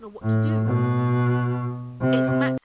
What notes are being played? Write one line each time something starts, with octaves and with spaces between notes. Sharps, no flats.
A2
B2
C3